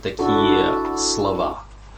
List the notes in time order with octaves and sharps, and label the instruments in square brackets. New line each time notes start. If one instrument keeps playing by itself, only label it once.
[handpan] D4 E4 F#4 A4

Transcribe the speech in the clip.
такие слова